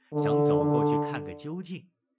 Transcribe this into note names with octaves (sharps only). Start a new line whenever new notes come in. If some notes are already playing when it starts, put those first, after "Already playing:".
D3
D3